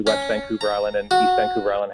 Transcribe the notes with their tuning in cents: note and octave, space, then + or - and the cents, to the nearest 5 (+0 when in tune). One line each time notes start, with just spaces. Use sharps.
C#4 +0
A#5 -20
F#4 -15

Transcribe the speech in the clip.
West Vancouver Island and East Vancouver Island